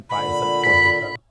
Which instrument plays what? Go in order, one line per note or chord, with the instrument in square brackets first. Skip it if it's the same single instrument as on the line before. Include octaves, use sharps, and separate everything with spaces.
[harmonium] A#2 D3 [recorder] B5
[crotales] B6